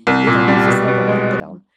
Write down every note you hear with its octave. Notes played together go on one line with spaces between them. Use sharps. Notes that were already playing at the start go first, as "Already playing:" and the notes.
C2
A#2
G3
B2
B2
G#3